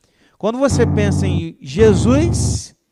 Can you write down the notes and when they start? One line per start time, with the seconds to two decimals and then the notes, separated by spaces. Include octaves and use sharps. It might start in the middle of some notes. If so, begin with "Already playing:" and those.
0.70 F#2 D3
1.79 D#2 G#2 B2